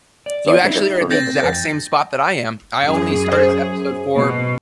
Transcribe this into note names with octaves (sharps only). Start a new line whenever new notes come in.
D5
D#4 E4
C4 G6 A6 A#6
F2
F#2 G#4
C5
B2